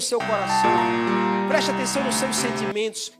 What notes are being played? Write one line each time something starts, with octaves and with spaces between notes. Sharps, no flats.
C2 G5
A5
A#2
A#5
G3
C2
D2
C3